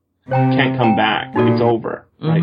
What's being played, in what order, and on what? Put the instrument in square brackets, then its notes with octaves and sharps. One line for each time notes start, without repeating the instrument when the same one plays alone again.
[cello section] C3 [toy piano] C5 G5 A#5
[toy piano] C5 G5 A#5
[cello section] A#2 [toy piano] D#4 F#4 A4 D5